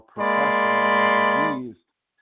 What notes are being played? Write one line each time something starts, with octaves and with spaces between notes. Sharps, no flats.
G#3 A#3 D5 B5 C6